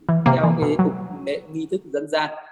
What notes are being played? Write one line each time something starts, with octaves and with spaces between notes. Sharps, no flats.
E3
C3 A#3
E3
B2
F#3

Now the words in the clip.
theo cái tục lệ nghi thức dân gian